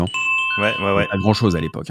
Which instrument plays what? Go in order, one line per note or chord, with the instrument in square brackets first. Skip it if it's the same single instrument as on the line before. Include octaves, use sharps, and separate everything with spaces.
[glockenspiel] F#7
C6 E7
G7
F#6
F#7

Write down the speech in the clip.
Hein. Ouais, ouais, ouais. Pas grand chose à l'époque.